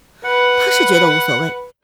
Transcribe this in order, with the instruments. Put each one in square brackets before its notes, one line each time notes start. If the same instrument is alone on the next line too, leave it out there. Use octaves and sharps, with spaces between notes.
[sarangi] B4 [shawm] F#5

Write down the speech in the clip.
他是觉得无所谓。